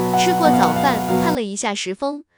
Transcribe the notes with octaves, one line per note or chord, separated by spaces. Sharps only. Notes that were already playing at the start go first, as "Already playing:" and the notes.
Already playing: B2 F#3 B3
F#5
B2 F#3 B3 F#5
F5
F#5
F5
B2 F#3 B3 F5